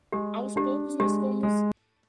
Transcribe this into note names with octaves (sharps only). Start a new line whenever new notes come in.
G#3 G4
D4 G4
G#3 G4
G#3